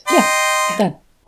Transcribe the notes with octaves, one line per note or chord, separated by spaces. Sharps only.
D#5 G5 C6